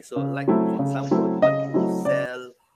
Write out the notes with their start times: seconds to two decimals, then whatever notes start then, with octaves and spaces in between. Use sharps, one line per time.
0.16 C#3
0.48 F#3 A3 C4 E4
0.79 C#3
1.11 F#3 A3 C4 E4
1.42 C#3 D#5
1.74 F#3 A3 C4 E4
2.05 C#3 D5